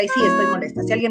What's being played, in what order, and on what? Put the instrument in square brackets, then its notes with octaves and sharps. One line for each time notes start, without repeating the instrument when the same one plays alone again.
[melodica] C5
[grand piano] F#3 A3 C4 E4 [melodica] C#5
[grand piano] A#2 F#3 A#3 D#4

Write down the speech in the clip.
y sí, estoy molesta. Si alguien